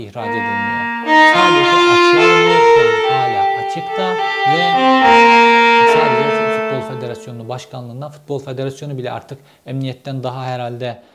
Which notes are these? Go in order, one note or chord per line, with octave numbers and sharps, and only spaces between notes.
A#3
D#4
F4
F4
A4
A#4
A4
G4
G4
A4
G4
G4
C4
A#3
A3